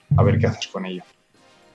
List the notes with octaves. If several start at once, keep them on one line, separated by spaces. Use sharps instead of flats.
G2 A#2 D3 A#3